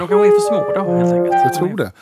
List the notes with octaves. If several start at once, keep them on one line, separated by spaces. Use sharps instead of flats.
G#4
D5
F3
G5